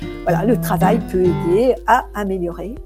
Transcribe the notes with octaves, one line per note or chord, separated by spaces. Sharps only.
D4 F4
E3
F3 G#3 B3 C#4
B3
D3 G3 A4 B4